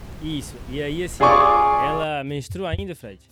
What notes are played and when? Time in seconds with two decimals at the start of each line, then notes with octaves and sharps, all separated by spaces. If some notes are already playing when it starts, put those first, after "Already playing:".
1.20 F4 G#4 D5 G#5 C#6 D6